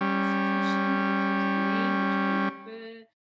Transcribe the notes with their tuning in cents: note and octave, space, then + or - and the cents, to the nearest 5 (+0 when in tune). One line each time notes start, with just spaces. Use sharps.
G3 +5 C#4 -15